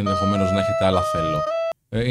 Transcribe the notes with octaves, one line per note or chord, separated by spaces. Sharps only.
D#5
E5
D#5
D#5
E5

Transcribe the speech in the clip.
ενδεχομένως να έχετε άλλα θέλω. Ε,